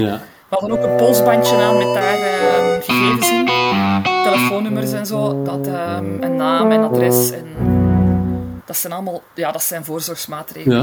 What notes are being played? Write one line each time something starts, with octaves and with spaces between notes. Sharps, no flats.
B2 D5
A5 B5
G#4 F#5
G2 C3 D4 B4
B2
F4
F#4 B4
G2
F#4
B2
C3
C#3
C#3
G2
C4
A3
B2
B1 F#2 E3 F#3 B3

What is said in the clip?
Ja. We hadden ook een polsbandje aan met daar ehm, gegevens in. Telefoonnummers en zo. Dat, een naam en adres. En dat zijn allemaal ja, dat zijn voorzorgsmaatregelen.